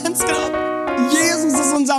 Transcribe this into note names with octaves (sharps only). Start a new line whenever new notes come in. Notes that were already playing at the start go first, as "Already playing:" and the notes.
Already playing: B2
F#4 A#4
D#4 F#4
D#4
D#4 F#4
C#4 F4
B2 D#4
C#4 F4